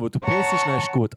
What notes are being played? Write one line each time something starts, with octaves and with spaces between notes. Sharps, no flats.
C#5 F#5 A5 A#5 C#6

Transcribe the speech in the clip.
weil du pissest, dann ist gut.